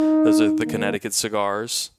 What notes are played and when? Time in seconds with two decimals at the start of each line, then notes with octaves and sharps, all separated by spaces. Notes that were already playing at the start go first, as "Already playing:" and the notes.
Already playing: D#4
0.63 D#3 A#3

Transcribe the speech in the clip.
Those are the Connecticut cigars.